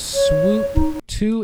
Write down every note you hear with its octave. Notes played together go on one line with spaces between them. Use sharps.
C#5
D#4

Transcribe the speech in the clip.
swoop to